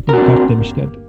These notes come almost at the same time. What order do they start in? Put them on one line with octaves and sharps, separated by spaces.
A#4 F#4 D4 C4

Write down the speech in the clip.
Gart demişlerdi.